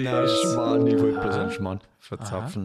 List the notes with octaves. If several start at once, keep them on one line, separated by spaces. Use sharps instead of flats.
E4 B4 C#5 D#5 D#6 E6
C#4 A4
A#4 F#5 F6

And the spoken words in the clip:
Na, Schmarrn, ich wollte bloß einen Schmarrn verzapfen.